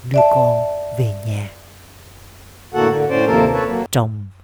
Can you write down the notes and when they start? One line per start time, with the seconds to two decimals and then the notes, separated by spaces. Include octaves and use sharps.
0.14 D5 E5 A5
2.74 A2 D3 A#3 F#4 A4 F#5
2.89 D3
3.10 A2 C#4 C5 D5
3.26 D#2 C3 F3 A#3 A4 A#4
3.53 A4 B4 C#5
3.67 F#3 A#3